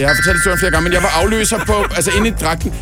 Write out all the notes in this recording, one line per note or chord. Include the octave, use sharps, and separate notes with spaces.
F6 G6 A6 B6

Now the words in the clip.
Jeg har fortalt historien flere gange, men jeg var afløser på, altså inde i dragten.